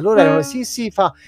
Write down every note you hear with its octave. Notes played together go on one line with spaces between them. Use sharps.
C#4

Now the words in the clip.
Loro erano sì sì, fa